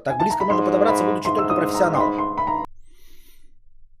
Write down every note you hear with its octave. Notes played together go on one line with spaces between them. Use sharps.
G#5
A5
A#5
B5
G#2 C6
B5
G#2 C6
E6
D#6
A#5
C6
B5
C6
B5
A#5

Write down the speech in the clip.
Так близко можно подобраться, будучи только профессионалом.